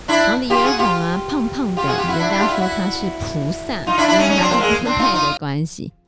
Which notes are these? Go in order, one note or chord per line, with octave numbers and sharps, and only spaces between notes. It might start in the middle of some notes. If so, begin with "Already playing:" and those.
D4 E4
F4 G4
F#4 G#4
F4 G4
F4 G4
F#4 G#4
F4 G4
E4 F#4
D4 E4
D4 E4
F4 G4
E4 F#4
E4 F#4
D#4 F4
D4 E4
D4 E4
C#4 D#4
C#4 D#4
C4 D4
A#3 C4
G#3 A#3
C4 D4
D#4 F4
D#4 F4